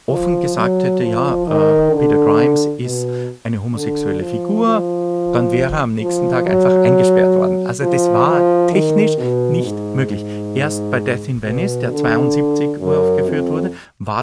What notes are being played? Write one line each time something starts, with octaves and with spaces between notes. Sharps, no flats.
F3
F#3
F3
D#3
D3
B2
D3
F3
F3
F3
F#3
F3
F3
D#3
B2
G#2
G#2
B2
D3
F#2
F2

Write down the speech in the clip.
offen gesagt hätte, ja, äh, Peter Grimes ist eine homosexuelle Figur, dann wäre er am nächsten Tag einfach eingesperrt worden. Also das war technisch nicht möglich. Erst bei Death in Venice, der 72 uraufgeführt wurde, war